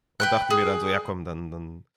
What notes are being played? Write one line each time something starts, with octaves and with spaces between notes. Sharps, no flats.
B4 G5 F#6
G#4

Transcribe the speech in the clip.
und dachte mir dann so, ja komm, dann, dann.